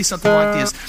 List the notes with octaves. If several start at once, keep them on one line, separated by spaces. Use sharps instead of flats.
G#3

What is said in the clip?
something like this